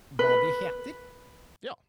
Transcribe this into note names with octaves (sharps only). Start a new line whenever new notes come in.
B4